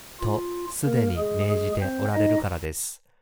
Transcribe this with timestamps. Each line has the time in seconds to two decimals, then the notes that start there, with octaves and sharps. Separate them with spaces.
0.20 F4
0.84 A#3 A#4
1.17 G#3 G#4
1.48 G#3 G#4
1.81 C4 C5
2.14 D#4 D#5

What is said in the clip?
とすでに命じておられるからです。